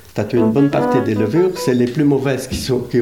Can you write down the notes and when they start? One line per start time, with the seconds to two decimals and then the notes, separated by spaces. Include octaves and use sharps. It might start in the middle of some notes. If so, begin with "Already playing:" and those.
0.37 A3 B3
0.57 C#4
0.72 E4
0.76 B3 D4
0.96 C#4
1.16 B3
1.36 A4
1.56 B4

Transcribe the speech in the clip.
tu as tué une bonne partie des levures, c'est les plus mauvaises qui, sont, qui